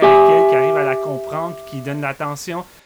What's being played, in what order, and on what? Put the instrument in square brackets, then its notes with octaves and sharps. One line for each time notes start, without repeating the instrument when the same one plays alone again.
[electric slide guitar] G4 E5 G#5